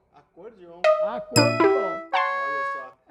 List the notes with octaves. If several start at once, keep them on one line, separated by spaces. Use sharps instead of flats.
D#5 E5
A#2 D4 E5 D#7
E4 G4
C#5 F#5 A5 C6